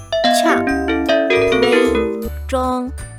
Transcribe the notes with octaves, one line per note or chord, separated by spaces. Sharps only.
E5
B3 D#5 F5
E4 G4
C#4
E4 A4
C#4 D5 E5
F#4 A4 A#4
A#4
C4 A4
A4 B4
E4 G4 A#4
A3 A#4